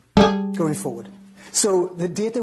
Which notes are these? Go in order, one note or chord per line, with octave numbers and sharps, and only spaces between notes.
G3 G#4 A4